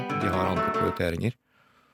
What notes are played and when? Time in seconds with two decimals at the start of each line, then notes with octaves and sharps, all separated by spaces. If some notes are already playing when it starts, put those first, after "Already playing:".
Already playing: G3 B3
0.10 D3
0.21 E3
0.33 F#3
0.45 G3
0.56 F#3 A3
0.74 F#3 A3